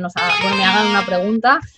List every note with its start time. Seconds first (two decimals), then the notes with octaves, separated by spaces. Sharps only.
0.19 A4
0.30 G#4
0.41 A#4
0.53 C5
0.64 A#3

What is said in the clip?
nos bueno, me hagan una pregunta